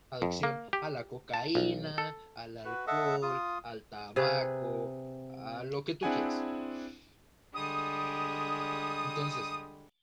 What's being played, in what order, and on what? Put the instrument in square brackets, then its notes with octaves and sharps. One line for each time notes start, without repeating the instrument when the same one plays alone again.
[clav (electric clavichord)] F2
A#3
G4
A5
B1
A4
[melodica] F#4 B4
A4 D#5 E5 F#5
F4 D#6
[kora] C3 G#4 B4
[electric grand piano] C4 D4 E4 G#4 F#5 G#5
[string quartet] D3 G3 G#3 [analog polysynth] D#6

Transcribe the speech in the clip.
Adicción a la cocaína, al alcohol, al tabaco, a lo que tú quieras. Entonces,